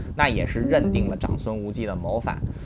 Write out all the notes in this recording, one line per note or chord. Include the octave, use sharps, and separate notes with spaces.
C#4
D4
G3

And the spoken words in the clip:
那也是认定了长孙无忌的谋反